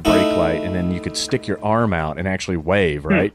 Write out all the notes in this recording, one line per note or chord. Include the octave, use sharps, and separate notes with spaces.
A3 D#4 E4 F#4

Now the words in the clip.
brake light, and then you could stick your arm out and actually wave, right?